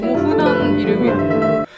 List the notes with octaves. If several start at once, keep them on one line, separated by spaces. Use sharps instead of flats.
E4
G2 F4
A4
D3 F3 A3
B4
G2
D3 F3 A3
G2 C5
E5
D3 A3 E5
E5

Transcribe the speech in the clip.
너무 흔한 이름이고